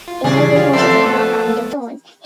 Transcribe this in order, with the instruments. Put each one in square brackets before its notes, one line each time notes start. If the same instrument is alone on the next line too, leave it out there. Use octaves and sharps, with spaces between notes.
[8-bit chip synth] F4
[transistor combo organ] C#3 E3 [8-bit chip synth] G3 D4 [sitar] G#4 D5
[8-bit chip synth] C#4 G4 [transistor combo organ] F4
[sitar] F3 A4 B4 [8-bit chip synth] C4 E5 [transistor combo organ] C5 D5 C6
[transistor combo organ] A3 [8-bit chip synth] B3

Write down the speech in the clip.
エネルギー放出の側から見ると、AI